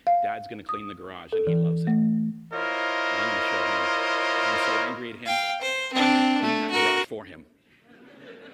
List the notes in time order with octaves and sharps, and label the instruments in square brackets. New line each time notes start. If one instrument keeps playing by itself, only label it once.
[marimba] F5
D#6
A4
E3
A3
[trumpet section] E4 F4 A#4 C5 C#5 D#5
[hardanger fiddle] F5 G5
C5
C4 D4
A3
F#4 A#4